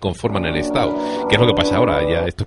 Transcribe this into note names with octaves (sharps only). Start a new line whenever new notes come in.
F#2 D3 A#3 C#4 G4
F#4
F#2 E3 A#3 A#4
B4
A#4
G4
D3 G3 B3 D4 F#4
G4
B4
B4
C#3 E3 B3 C#5
D5 E5
D3 F#3 C#4 D5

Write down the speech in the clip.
conforman el Estado. Que es lo que pasa ahora. Ya estos